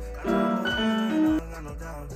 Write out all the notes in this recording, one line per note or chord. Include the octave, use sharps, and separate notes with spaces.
G3 A#3 E4
F#6 F#7
A3
D#4